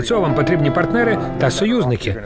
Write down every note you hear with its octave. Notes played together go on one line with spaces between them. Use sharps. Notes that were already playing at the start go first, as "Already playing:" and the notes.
C3 D#4
C3 E4
E3 E4
C3 E4
E3
C3
F3
F3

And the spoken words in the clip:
цього вам потрібні партнери та союзники.